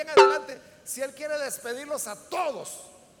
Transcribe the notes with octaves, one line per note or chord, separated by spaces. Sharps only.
G4 C5 A5 E6 F6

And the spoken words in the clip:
en adelante, si él quiere despedirlos a todos